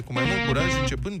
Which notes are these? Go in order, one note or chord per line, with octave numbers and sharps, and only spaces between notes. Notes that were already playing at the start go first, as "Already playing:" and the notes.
C4
C2 C3 A#3
C3
A#1 A#2
C4
A#1 A#2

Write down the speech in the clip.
cu mai mult curaj, începând